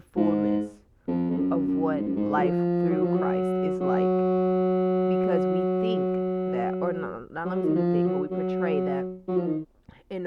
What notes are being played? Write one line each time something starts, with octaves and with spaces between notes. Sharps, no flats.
G#2
F2
F2
F#2
F#2
G#2
F#2
G#2
F#3
F3
F#3
F3
F#3
F#3
F#3
D#3
F3
F#3
F#3
F#3
F3
D#3